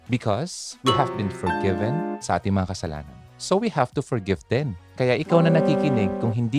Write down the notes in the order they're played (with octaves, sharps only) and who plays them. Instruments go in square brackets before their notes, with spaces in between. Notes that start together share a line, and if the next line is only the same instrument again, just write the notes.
[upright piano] C3 F3 F#3 [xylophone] C#6 E6 F#7
[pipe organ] G#3 D4 F4 [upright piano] A5 G6
[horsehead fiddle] G3 B3 [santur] C4 C#5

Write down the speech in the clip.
Because we have been forgiven sa ating mga kasalanan So we have to forgive din. Kaya ikaw na nakikinig, kung hindi